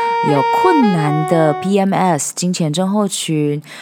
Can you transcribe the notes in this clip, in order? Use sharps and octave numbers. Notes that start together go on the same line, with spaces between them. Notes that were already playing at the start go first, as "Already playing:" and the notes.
Already playing: A#4
G#4
A#4
G#4
G#4
F#4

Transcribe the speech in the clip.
有困难的 PMS 经前症候群。